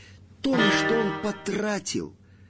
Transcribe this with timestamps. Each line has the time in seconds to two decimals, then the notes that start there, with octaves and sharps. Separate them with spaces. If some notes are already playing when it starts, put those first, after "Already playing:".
0.53 F3
0.57 D#3 G3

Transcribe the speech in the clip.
то, на что он потратил